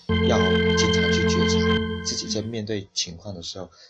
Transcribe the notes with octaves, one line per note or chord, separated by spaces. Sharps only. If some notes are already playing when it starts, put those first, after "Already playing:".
F2 A3 C6 G6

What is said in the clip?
要经常去觉察自己在面对情况的时候，